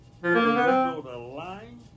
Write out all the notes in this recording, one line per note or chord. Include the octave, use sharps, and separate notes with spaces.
F3
A#3
A#3
B3
C4